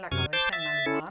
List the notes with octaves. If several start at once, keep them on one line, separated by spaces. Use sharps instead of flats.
F#2 C3 G#5 C#6 F6
C5 A5 D6 G6
E5 A6
C#4 E4 A4